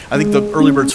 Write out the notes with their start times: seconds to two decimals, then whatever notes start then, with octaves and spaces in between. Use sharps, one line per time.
0.15 G#3
0.60 C#4